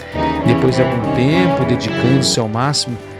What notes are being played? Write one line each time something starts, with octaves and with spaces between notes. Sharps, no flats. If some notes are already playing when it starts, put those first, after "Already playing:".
D#2 C#3 E3 D#4
E2 C#3 E3 C#4
C2 C3 E3 C4
C2 C3 D#3 C#4
F#2 E3 C#4
E2 C#3 E3
F#2 C#3 E3 E4